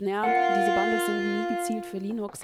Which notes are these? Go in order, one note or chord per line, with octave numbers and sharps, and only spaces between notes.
F4 A#4 F5 F#5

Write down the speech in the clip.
Naja, diese Bundles sind nie gezielt für Linux.